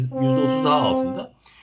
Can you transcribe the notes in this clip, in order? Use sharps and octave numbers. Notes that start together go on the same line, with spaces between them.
C4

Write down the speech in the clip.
%30 daha altında.